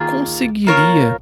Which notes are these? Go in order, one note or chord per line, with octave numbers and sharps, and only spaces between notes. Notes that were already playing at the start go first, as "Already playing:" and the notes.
Already playing: D#3 A#3 F4 G#4
A#3 F4 A#4 C#5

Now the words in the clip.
conseguiria